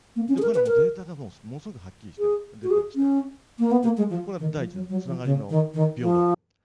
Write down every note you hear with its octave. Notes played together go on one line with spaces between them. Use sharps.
A#3
C#4
G#4
A#4
B4
A#4
G#4
F#4
G#4
C#4
A#3
B3
A#3
G#3
F3
D#3
F3
F#3
F#3
F3
C#3
D#3
D#3
F3